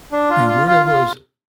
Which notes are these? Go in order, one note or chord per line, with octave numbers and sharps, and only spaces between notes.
D4
F4
F4
F4
F4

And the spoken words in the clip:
And Gurudev was